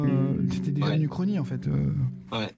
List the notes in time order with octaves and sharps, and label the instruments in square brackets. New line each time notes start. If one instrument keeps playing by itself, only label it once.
[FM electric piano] C3 F#3